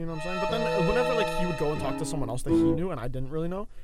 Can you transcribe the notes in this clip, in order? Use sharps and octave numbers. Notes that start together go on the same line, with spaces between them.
D#5 A5 E6
E3
C#3 D#4 G#4
E2 A2 E3 E4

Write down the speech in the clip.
You know what I'm saying? But then uh, whenever like he would go and talk to someone else that he knew and I didn't really know,